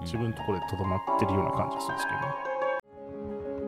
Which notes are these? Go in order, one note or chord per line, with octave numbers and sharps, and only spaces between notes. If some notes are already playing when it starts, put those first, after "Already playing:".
Already playing: C#4
G#5
A#5
A#5
C6
G3 C#4 E4
A#5
C6
A#5
G5
G#5
C#5
C5
C#5